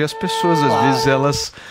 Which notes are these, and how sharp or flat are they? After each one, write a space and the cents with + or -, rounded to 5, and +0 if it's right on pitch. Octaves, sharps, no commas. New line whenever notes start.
A4 +30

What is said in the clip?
E as pessoas, às Claro. vezes, elas,